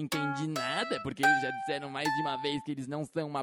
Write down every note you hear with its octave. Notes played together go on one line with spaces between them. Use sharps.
C#4
E5
G5
A5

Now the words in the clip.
entende nada, porque eles já disseram mais de uma vez que eles não são uma